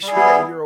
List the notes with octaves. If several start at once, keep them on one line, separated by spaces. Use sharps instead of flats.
G3 B3 E4 G#4